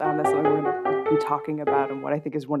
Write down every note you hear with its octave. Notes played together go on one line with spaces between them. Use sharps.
F#4
G4
G#4
F#4
G4
A4
G#4